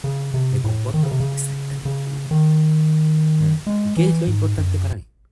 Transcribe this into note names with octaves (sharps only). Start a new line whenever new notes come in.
C#3
C3
A2
D#3
C#3
C3
C#3
C#3
D#3
G#3
E3
G#2
F#2